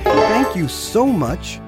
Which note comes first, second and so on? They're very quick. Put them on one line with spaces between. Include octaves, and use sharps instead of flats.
G#4 C5 D4 A4 E5